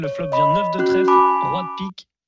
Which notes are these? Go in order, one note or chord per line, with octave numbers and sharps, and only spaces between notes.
C#5
D#5 B5
C#4 F#4 F#6
G#5 A5 B5 D6